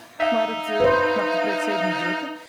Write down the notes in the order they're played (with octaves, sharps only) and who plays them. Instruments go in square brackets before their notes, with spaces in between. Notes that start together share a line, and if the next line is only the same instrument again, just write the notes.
[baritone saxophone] D#4 [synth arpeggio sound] E5 F5
[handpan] B4 C5